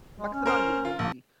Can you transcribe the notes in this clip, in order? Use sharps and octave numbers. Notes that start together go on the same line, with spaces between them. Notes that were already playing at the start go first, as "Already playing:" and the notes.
G#3
C#4
A#4 C5 F6
F4
A#1 A#3